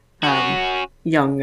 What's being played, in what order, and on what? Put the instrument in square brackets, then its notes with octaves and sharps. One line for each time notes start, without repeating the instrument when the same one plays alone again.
[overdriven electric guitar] C#4 F#4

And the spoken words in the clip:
um, young.